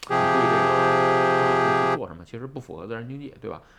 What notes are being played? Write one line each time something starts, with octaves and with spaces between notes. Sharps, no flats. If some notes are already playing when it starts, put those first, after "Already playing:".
C3 F3 G4 G#4